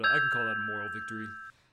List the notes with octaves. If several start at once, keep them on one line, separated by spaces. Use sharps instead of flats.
E6 G6 G#6 F7